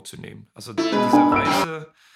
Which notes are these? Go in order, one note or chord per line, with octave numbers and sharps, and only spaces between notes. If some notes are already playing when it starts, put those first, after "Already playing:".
A3 E4
B2 G#3 B4
D4 G#5
E6 D7
F#2 C3